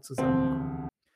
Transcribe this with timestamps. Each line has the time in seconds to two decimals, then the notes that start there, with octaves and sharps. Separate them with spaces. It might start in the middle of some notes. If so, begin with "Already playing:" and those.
0.18 E1 D2 C3 F3 C4